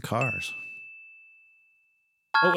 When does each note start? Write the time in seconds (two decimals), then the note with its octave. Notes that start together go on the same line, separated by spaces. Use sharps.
0.21 E7
2.34 A5 C#6 F6 G#6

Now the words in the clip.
cars? Oh,